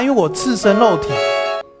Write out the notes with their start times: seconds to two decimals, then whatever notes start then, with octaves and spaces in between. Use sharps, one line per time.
0.27 F#4
0.63 A3 G#4 D#5 F5
1.09 F#4 C#5 E5 G#5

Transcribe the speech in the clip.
因为我赤身肉体，